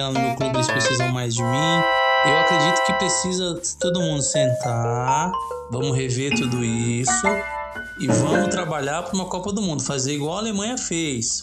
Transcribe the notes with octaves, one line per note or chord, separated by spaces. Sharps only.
A#3
A3
D#4
A2
C5
F4
C5 E5 G5 B5
C5
C#5
D#5
F#5
A#4
A#5
C6
B4
A#4
E2 A#2 D#7 F7
F#5 D6 F#6 A#6
D5 E5 A5 B5 C7
F#6
F#2 D3 F3 C#4 D#4
G#3 D4 F4 C5 F#6 G6